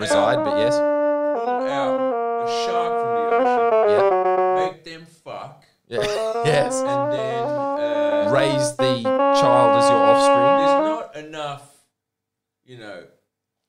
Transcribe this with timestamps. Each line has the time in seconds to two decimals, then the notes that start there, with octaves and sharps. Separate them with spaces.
0.10 D4
0.26 D4
0.37 D#4
0.46 C#4
0.51 D4
1.35 A#3
1.46 B3
1.59 C4
1.71 C#4
1.84 C4
1.98 C4
2.12 A#3
3.31 A#3
3.39 C4
3.44 B3
3.58 A#3
3.71 A3
3.84 G#3
3.98 G3
4.11 F#3
4.25 F#3
4.37 F#3
5.98 G#3
6.16 A3
6.34 A#3
6.51 B3
6.69 C4
6.87 C#4
7.05 D4
7.18 A3
7.32 A#3
7.45 D4
7.58 C#4
7.76 D4
7.95 D4
8.11 D4
8.26 D4
8.38 D#4
8.52 D4
8.79 C4
9.05 C4
9.19 C#4
10.79 D#4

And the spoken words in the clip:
reside, but yes. pull out a shark from the ocean, Yep. make them fuck, Yeah. yes. and then uh, Raise the child as your offspring. there's not enough, you know.